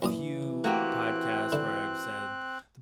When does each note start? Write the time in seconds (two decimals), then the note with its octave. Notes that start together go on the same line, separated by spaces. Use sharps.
0.02 F#2 A#2 E3 D#6
0.64 A3 A#3 C4 F#4 G4 F#6
1.52 D3 E4